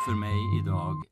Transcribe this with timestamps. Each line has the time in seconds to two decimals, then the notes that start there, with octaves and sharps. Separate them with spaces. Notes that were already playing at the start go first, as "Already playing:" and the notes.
Already playing: C6
0.09 G2
0.31 G2
0.53 D#3
0.74 D#3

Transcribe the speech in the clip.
för mig idag